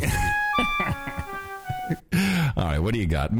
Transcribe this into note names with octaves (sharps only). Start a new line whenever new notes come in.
G#5
D6
C#4
G4
F#5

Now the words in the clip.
the All right, what do you got?